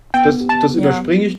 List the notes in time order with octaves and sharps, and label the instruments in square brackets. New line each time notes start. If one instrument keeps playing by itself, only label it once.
[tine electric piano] B3 [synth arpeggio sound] G5
[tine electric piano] G4
[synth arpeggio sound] A5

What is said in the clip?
Das, das ja. überspringe ich.